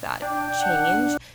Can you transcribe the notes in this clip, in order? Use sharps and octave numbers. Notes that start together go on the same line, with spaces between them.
D4 G5
F#5